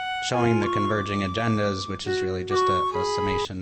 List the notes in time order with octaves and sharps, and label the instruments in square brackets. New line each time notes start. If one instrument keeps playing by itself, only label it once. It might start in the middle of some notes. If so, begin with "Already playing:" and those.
Already playing: [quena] F#5
[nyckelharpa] F4 [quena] G#5
[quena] D6
C#6
D6
[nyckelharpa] F#4
[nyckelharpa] F#4 [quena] C#6 D6
[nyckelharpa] G#4 [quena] B5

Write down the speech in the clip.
showing the converging agendas, which is really just a, a summation